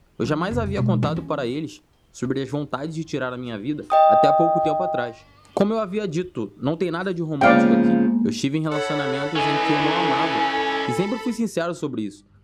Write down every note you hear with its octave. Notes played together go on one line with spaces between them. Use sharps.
F3
F1 C#2
B2 G#3
E3
C#4
D#5 G5 D#6
C#3 F3 G#3 A#3 B3 D5 F5 G5
A4 C#5 F#5 B5
E3 C#4 D#5 G#5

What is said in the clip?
Eu jamais havia contado para eles sobre as vontades de tirar a minha vida até pouco tempo atrás. Como eu havia dito, não tem nada de romântico aqui. Eu estive em relacionamentos em que eu não amava e sempre fui sincero sobre isso.